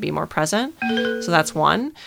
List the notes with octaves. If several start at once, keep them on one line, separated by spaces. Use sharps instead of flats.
A#3
A4
B4
A4